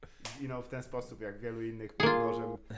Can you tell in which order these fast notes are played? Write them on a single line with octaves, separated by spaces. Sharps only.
G#4 A#3 F4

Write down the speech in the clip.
zginął w ten sposób, jak wielu innych pod nożem